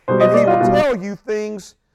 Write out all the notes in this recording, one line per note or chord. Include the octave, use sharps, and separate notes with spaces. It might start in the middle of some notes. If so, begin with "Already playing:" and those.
B2 G3 C5
D#5
D5
F4
B2 G3 F4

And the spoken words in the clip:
and He will tell you things